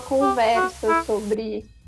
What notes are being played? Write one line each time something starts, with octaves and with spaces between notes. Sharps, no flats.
G4
F#4
E4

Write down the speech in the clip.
conversa sobre,